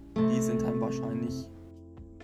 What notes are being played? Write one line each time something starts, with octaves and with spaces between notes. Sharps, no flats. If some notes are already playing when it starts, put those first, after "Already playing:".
C3 A3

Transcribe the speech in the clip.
die sind dann wahrscheinlich